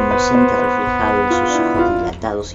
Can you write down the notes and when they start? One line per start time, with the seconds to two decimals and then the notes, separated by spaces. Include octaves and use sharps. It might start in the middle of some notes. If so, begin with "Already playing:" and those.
Already playing: B3 C5
0.11 B4
0.35 C5
0.59 B4
1.30 F4
1.49 D4
1.54 E4
1.79 F4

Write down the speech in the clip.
inocente reflejado en sus ojos dilatados